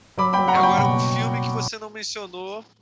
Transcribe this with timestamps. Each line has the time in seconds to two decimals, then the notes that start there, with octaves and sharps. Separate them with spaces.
0.18 F#3 B5 D6
0.33 G5 B5
0.38 F#3
0.48 F#5 A#5
0.55 C#6
0.58 F#3
0.63 G5 B5
0.77 B2 G5 B5